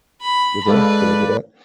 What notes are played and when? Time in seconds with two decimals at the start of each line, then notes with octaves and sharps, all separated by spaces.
0.21 B5
0.68 G#3 A4 B4 D5 F5